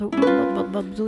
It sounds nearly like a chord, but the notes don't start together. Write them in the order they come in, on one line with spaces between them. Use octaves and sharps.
E4 C#4 B4 F4